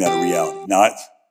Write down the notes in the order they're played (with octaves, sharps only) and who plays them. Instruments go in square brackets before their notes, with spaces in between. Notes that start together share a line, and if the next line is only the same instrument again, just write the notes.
[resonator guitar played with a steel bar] G4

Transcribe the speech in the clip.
that a reality. Now,